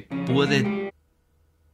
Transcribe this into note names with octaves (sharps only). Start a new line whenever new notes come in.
F2 C#3 C#4
E3 A#3
C#2 G#3
C#2 G3 G4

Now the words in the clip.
puede